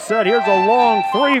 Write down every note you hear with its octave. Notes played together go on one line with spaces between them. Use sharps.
E5
G5
A5
A5
G5
C6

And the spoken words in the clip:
set. Here's a long three